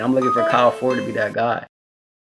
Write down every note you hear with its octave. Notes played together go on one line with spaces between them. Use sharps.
D#6
E4
A4
C5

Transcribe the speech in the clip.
I'm looking for Kyle Ford to be that guy.